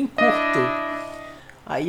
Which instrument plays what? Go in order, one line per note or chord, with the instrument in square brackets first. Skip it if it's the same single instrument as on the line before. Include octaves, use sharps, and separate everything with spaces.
[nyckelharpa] D4 E4 [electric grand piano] D#5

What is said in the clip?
em curto. Aí